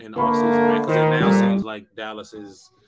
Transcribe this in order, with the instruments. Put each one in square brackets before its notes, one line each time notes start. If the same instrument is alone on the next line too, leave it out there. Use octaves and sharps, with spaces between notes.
[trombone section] D3 A3 A#3 [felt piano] B4 B5 C#6
[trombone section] D#3 C5
[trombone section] F2 A#2 [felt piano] G3